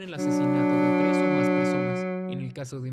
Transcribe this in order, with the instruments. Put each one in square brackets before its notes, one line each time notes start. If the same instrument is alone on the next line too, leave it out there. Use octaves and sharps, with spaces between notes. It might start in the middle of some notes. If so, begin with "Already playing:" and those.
[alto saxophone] F#3 [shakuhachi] D4